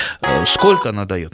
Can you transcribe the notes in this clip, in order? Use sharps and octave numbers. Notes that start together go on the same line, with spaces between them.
F#3 C#4 G#4
B4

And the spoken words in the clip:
Э, сколько она дает?